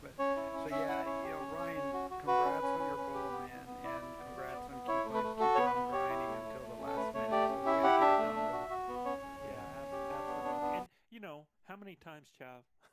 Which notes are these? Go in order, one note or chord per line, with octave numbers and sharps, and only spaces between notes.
C#4 C#5
E4
C#4
C#4 E5
E4 F#5
C#4 C#5
G4
C#4
C#4
C#4
F#4
F#4
F#4 B4
C#4
C#4
C#4
C#4
G4
B3
B3
B3
E4 D5
E4
B3
F#4
B3
B3
E4 C#5
A3
B4
A3
F#4 A4
B3 C#5
B4
B3
G4 C#5
E4
A3
A3
A3
C#4
A4
A3 B4
A3 C#5
G4 D5
C#4
E4 E5
G4 F#5
D4 E5
A3
D4
F#4
F#4
B3
C#4 C#5
C#4
C#4
C#4
C#4
G4
D4
B3
D4
B3